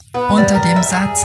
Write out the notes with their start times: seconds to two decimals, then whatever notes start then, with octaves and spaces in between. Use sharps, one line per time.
0.14 B3
0.38 G3
0.55 A#4
0.76 E5
0.90 G#4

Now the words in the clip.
unter dem Satz,